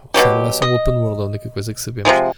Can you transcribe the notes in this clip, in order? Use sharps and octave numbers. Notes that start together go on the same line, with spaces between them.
B2 F3 F#3 G4
D#5
C3 D#3 F3 G#3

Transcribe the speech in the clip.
O Star vai ser um open world, a única coisa que sabemos.